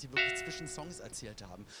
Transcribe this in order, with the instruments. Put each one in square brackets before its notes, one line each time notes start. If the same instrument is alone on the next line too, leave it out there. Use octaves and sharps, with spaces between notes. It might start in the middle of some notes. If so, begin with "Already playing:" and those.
[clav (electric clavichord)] F#4 E5 F5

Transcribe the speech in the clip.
sie wirklich zwischen Songs erzählt haben.